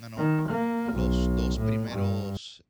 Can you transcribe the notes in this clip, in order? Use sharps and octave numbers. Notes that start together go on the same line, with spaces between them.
D#3
A#3
B1
A2
G2